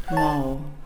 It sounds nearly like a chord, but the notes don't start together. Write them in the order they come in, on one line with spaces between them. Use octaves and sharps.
F#5 C#5 A5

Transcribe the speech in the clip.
Wow.